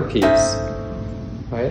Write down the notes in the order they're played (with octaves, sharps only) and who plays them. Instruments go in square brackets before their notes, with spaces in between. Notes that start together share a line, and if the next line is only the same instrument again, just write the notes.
[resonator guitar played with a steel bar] C#4 D#4 A4 C5 E5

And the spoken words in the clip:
peace. Right?